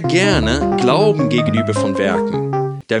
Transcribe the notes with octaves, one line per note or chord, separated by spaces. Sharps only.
C3 F4
D#4
D2
E4
G3 F4
G4
F#4
D#3
G#4
D#3 C#5
D#5
G#2
E5
C#4 C5
C5
G#3
A#4
C#3 G#4
G4